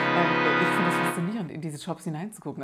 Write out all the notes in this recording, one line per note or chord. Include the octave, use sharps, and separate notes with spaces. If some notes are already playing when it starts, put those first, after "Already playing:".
Already playing: C#3 F3 B3 D#4 B4 D#5